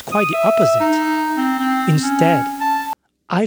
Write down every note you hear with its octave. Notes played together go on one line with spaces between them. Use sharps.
D#6
E5
D#4
C4
C4
C#4
A5